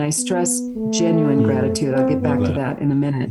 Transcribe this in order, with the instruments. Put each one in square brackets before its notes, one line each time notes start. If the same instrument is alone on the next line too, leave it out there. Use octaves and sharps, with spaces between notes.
[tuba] B3
A3
C4
B3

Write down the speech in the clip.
I stress genuine mm gratitude, I'll get back that. to that in a minute.